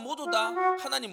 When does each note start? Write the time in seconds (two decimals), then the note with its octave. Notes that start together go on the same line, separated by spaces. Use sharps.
0.23 F4
0.54 F#4